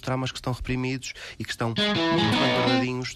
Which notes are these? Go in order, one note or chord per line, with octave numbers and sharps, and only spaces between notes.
G#3
E3
A2 G#3
B3 D#4
C4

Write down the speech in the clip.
traumas que estão reprimidos e que estão muito bem guardadinhos